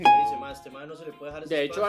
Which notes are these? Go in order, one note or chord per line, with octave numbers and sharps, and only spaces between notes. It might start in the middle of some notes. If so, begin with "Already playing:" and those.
G#5